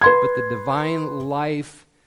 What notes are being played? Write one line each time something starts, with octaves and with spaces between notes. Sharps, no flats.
B4 C6 G#6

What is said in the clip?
but the divine life